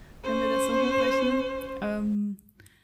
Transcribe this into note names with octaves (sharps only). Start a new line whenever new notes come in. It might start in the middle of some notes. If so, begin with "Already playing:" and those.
C#4 C5